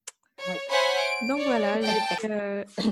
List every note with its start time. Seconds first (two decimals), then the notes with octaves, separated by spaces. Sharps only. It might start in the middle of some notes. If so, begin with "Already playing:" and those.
0.40 C#5
0.69 C5 C#5 E5 F#5 G#5 B5
1.00 D7
1.37 C#5 D5
1.82 G5 A5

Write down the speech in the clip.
Oui. Donc voilà, j'ai euh,